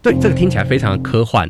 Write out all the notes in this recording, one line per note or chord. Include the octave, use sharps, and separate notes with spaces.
F1 F2 F3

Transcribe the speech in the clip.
对，这个听起来非常的科幻。